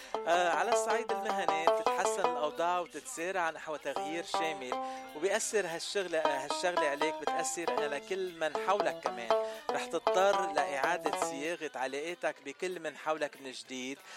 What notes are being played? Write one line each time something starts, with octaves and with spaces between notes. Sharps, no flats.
A3
G3
G3
A3
A3
G3
G3
G3
A3
B3
A3
B3
G3
G3
C4
D#4
D#4
E4
D#4
C4
B3
A3
A3
E3
F#3
A3
B3
A3
G3
F#3
E3
G3
F#3
E3